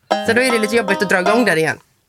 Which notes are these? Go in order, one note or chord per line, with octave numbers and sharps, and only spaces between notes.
G#3 G5
C4
D#4
G#3 F5